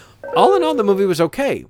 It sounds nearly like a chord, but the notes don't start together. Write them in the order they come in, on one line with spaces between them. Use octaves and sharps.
C#5 A#5 B4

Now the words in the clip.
all in all, the movie was okay.